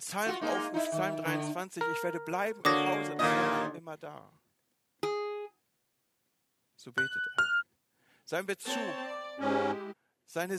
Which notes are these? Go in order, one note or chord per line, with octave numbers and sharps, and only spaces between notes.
F4 F#4
G#3 A#3 D#4
D#4 E4
D#3
D3
A#4
D3 A#3 F#4 C#5 D6 D#6 A#6
D#2 A#2 A#3 D#5
G#4
F#6
F6
C4 C#5 A5
D5
G#2 G#3 C#4 E4 G4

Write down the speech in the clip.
Psalm aufrufst, Psalm 23, ich werde bleiben im Hause des Herrn immer da. So betet er. Sein Bezug, seine